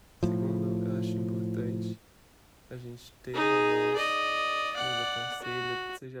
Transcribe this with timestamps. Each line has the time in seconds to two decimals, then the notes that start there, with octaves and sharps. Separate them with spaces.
0.23 A2 F3
3.34 D#4 G#4
3.95 D5 D#5
4.74 D5 F#5
5.42 F#4